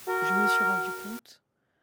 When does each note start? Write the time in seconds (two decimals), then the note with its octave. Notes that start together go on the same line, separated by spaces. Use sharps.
0.07 F#4 A#4